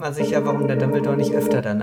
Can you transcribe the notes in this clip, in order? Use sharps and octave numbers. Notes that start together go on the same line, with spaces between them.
G#3 A3 D4 A#4